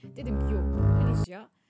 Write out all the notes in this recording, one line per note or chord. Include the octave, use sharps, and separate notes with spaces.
C#2
G#1